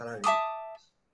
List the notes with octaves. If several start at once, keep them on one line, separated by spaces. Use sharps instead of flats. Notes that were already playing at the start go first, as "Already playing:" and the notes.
E5 A5 D6 D#6